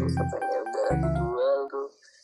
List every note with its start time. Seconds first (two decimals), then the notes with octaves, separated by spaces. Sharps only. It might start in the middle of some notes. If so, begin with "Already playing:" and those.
Already playing: F2 C3 E3
0.17 G5
0.42 G5
0.66 G5
0.84 G5
0.90 C#2 C#3 E3 F#5
1.03 E5
1.15 F5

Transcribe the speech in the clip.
diapa-apain. Ya udah dijual tuh